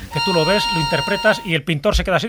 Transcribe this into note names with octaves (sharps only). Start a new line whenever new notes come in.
A#5 F6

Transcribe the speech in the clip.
Que tú lo ves, lo interpretas y el pintor se queda así.